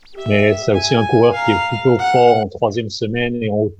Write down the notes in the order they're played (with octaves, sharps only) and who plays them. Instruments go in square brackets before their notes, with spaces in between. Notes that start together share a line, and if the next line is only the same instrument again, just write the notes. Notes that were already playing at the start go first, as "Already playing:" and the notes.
[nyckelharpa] G4 E5
G#5
F5 A#5
F#5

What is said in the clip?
Mais c'est aussi un coureur qui est plutôt fort en troisième semaine et en haute